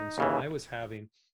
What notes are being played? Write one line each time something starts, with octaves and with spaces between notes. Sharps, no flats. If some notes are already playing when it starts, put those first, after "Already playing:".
Already playing: D#4
D#2 C#3 E3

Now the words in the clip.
And so I was having